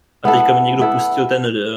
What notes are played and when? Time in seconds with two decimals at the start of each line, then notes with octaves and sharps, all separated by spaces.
0.25 B3 E4 A4
0.79 B3 E4 A4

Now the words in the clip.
a teďka mi někdo pustil ten uh,